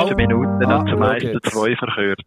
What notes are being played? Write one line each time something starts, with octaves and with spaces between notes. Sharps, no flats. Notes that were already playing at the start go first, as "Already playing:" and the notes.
Already playing: G3
G2 A#3
G3
D#4
G#4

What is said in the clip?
Oh. Minute ah, zum 1 2 verkürzt.